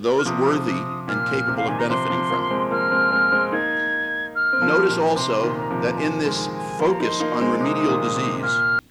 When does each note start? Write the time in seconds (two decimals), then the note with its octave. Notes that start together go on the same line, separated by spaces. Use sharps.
0.18 F6
0.25 C3 F3 D#6
0.67 C3
1.08 A#2 F6
1.28 A#2
1.48 C3
1.56 F5
1.68 A#2 D#3 G#5
1.79 A#5
1.89 C3 F3 C6
2.10 C3 F3
2.30 F3 A#3
2.50 G#3 C4
2.71 F3 A#3 F6
2.91 G#3 C4
3.12 G#3 C4
3.32 G#3 C4
3.52 A#3 D#4 G#6
4.35 F6
4.53 C4
4.61 F3 A#3
4.89 A#2
5.16 C3 C6
5.43 A#2 D#3 C6
5.57 A#5
5.70 C3 F3
5.90 A#5
5.97 G#5
6.24 D#3 G#3 G#5
6.53 G#5
6.79 F3 A#3 C6
6.91 A#5
7.00 A#3 D#4 C6
7.20 A#3 D#4
7.41 G#3 C4
7.61 C3 D#6
7.88 A#2 D#3
8.16 C3
8.42 A#2 F6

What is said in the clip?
those worthy and capable of benefiting from it. Notice also that in this focus on remedial disease,